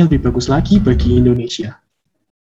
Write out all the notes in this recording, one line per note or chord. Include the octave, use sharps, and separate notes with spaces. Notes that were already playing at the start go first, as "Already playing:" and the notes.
D#2
C#4
E1
D#2
G#2
C#2
F#1
D#4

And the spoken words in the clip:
yang lebih bagus lagi bagi Indonesia.